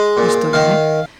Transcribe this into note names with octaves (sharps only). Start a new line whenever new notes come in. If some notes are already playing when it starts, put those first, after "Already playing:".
Already playing: G#3 D#5
A#2
D#3 F5